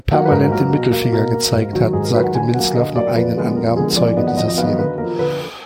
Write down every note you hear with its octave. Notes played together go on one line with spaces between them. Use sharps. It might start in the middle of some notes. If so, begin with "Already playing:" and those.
F#3 A#3 F#5
B4
G#2 A#4
F#3 A#3 A#4
B2
A#3
B2 A#4
A#3
G#2
D#3 F#3
G#2 G#4
A#4
D#3 F#3 B4
F#5
D3 G#5
F#3 A#3 F#5
D3 D#5
F#3 A#3 D5
F2 B4
D3 F3 G#3 B3
F2 A#4
A#4
D3 F3 G#3 B3 G#4
A#4
F2 D5
D5
D#3 F#3 B3 D#5
F#5
F2 D#5
D#5
D#3 F#3 B3 F5
D#5
D3 B4
F3 A#3 A#4
D3 B4